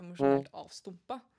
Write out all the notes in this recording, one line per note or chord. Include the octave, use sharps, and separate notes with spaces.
C#3